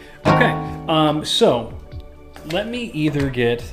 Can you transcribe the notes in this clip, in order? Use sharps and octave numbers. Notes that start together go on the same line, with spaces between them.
D#3 A3 C4 F#4 A#4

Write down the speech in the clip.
Okay, um, so let me either get.